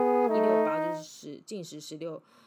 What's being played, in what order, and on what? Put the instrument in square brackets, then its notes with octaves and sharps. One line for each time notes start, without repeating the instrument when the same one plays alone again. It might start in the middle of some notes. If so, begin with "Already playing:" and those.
Already playing: [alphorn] B3 [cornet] G#4
[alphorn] A3 [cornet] D#4